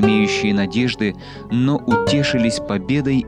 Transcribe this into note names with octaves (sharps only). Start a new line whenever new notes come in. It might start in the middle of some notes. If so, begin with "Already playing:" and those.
G4
A#4
D4